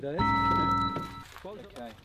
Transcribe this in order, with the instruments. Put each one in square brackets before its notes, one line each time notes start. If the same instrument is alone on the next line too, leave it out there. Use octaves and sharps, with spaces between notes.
[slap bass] B1 G#2 C#4 [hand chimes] A#5 B6 [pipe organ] E6